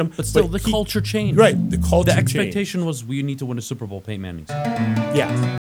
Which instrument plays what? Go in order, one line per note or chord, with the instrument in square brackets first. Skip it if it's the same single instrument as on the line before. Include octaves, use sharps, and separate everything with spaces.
[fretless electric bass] G#1
G#2
B2 D3 D#3 F#3
E3 F3 A3 C#4
D#2 F3 F#3
A2 C3 F3
[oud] D3
A#3
A2
D4
D4
B2
F#3